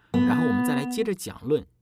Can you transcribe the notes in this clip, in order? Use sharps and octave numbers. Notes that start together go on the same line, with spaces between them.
B3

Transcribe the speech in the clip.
然后我们再来接着讲论